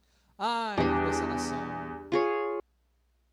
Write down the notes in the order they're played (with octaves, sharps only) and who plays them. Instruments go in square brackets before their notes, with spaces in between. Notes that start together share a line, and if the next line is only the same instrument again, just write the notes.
[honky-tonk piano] E2 [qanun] G3 D4
[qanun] F4 G#4 C#5